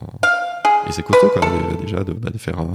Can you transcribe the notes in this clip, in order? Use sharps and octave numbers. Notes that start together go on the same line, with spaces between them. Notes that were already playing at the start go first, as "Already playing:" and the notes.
F5
G#4
B4
A4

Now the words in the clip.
Et c'est costaud, quoi, dé- déjà de, bah, de faire